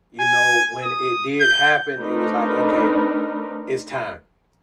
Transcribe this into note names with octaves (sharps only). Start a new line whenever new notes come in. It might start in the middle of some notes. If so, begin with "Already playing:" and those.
G#5
D#6
G6
A3 C4 D4 D#4 A#4 B4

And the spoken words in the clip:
You know, when it did happen, it was like, okay, it's time.